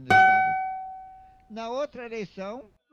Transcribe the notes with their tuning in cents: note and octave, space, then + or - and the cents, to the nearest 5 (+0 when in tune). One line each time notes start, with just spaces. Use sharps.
F#5 +40